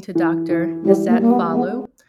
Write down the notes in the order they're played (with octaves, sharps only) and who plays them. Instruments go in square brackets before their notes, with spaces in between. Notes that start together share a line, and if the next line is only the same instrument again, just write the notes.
[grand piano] E3
E3
[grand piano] E3 [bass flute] G3
[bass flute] A#3
[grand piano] G3 [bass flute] A#3
[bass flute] B3
[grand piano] G#3 [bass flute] B3